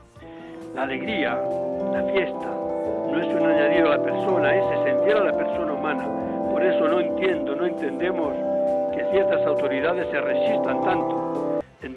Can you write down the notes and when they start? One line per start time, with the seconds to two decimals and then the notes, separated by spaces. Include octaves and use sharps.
0.22 E3
0.39 B3
0.56 C5
0.74 C3
0.92 G3
1.09 C3
1.27 C3
1.45 F3
1.62 C3
1.80 G3
1.97 B3
2.16 C5
2.34 E3
2.52 B3
2.69 A4
2.86 A2
3.04 E3
3.22 D4
3.40 E3
3.57 B3
3.75 E3
3.93 B2
4.10 G3
4.28 B2
4.46 B3
4.64 D4
4.81 C5
4.98 F3
5.17 A3
5.33 F3
5.52 F3
5.69 C4
5.86 B4
6.05 A2
6.22 G3
6.41 D4
6.57 A3
6.75 D4
6.93 C5
7.10 E3
7.28 B3
7.46 A4
7.63 G3
7.82 C4
7.99 D5
8.17 E3
8.34 G3
8.52 G4
8.70 B3
8.88 D4
9.05 B3
9.23 B2
9.40 B3
9.58 A4
9.76 D3
9.94 F3
10.11 D4
10.29 C3
10.46 E3
10.64 C3
10.82 E3
11.00 B3
11.17 E3
11.35 D3